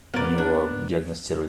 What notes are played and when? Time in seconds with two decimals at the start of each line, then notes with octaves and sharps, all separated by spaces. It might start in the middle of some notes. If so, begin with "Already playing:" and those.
0.14 A#3 B3 D5
0.38 D4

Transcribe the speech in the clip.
У него диагностировали